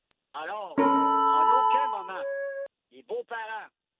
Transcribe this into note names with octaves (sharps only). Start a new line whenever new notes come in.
C#4 A4 A#4 B5
C#5